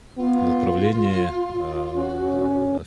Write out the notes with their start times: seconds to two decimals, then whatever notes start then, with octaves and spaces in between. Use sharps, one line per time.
0.17 B3 F4
1.96 C#4 F#4
2.41 C#4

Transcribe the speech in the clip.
в управлении э,